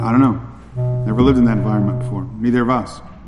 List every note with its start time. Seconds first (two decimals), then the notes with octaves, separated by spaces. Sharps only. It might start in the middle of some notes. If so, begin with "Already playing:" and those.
Already playing: A#2
0.74 B2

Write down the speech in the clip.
I don't know. Never lived in that environment before. Neither of us.